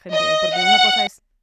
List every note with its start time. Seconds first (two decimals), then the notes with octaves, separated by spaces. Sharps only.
0.13 D#5
0.54 F#5